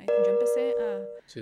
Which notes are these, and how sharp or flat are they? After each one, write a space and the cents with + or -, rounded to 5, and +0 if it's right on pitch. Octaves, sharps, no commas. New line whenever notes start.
A#4 +35 D5 +10